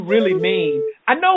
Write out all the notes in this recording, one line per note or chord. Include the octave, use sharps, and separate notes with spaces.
C5
C#5
F#4
A4